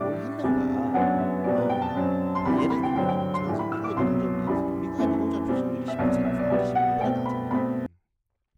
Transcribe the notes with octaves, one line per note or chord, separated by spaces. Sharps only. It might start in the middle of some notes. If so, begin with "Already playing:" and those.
Already playing: A2 G3 D4 D6
E2 C3 G3 D4
F#2 F#3 B3 D4 F#5
E5
B2 G3 C4 D5
B4
G5
A5
F#2 F#3 C4
C6
D2 C3 E3 G3 B5
C6
B5
G5
G2 D3 F#3 C4 G5
G5
C6
A2 E3 G3
B5
E6
D6
C2 B2 F#3 C6
F#2 E3 G3 B5
F#2 E3 A3 C4
B2 G3 C4
E5
C2 B2 F#3 D5
E5
D5
B2 G3 B3 E5
F#5
B2 A3 C4 G5
B5
B2 A3 C4 B5